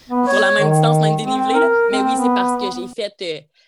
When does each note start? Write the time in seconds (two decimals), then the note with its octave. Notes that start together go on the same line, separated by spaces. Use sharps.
0.10 B3
0.27 C#5
0.60 D#3
1.23 C4
1.54 A#4
1.93 C4
2.16 B3